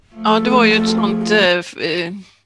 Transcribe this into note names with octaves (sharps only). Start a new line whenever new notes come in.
F3 A3
A4
G#4
A4
A4
F4
G#4
F4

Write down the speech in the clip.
Ja, det var ju ett sånt eh, eh,